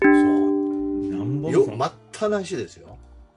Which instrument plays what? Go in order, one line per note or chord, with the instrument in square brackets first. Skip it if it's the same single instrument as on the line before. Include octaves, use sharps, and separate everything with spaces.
[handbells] D4 G4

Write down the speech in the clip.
そう。何本よ、待ったなしですよ。